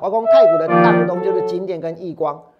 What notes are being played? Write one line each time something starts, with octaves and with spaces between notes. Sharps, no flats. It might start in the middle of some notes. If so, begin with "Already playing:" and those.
E5
D#3 F3 A#3 F4 G4 D5
F#3 A4